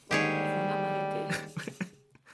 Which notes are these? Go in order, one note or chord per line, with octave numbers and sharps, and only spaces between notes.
D#2 G#2 D3 G3 G4 G#4 C#5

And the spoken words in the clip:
Il faut venir m'arrêter.